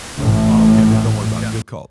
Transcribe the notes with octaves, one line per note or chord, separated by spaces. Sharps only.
A1 A2